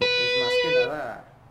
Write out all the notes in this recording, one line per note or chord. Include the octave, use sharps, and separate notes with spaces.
B4